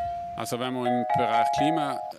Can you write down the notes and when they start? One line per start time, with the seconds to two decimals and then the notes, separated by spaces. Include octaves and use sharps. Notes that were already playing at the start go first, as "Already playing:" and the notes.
Already playing: F5
0.85 D#5 F#5
1.10 F5 G#5
1.34 F5 G#5
1.58 D#5 F#5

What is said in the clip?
Also wenn wir im Bereich Klima